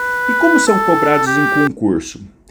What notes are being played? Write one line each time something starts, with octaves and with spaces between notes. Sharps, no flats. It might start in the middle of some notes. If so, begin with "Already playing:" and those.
Already playing: B4
A4
G4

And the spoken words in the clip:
E como são cobrados em concurso?